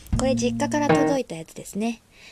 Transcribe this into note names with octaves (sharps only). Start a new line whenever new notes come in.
A#2
D#3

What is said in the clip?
これ実家から届いたやつですね。